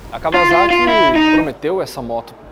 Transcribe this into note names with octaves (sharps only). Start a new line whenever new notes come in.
F4
F4
F4
E4
D#4